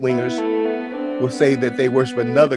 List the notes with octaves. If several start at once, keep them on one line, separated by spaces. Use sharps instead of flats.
B3 E4
A3
B3
C4 D4
B3
A3